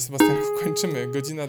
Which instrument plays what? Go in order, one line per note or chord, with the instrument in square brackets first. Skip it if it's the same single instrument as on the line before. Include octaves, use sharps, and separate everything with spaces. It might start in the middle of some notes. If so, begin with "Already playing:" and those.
[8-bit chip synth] D#4 [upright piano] G#4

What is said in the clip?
Sebastianku, kończymy. Godzina